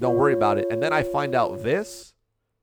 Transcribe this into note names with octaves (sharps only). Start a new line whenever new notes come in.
F4 C#5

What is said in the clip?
Don't worry about it," and then I find out this,